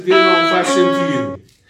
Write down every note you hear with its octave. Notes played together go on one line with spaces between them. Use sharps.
E4
C#4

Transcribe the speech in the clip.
Deus não faz sentido.